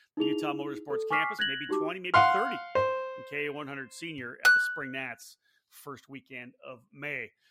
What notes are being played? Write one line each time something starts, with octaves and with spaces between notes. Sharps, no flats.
D#4 E4 G#4 F7
A4
G#5 C#6 D6 F6 B6 C7
F#6 G#6 A#6 F#7
D#4 F#4 G4 A5 D6
F5 F#5 C6 F6
C5
F#6